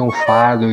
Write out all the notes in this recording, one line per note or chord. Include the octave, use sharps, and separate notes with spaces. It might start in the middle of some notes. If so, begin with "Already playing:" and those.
C#6
A#5
D#5
D5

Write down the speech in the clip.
um fardo,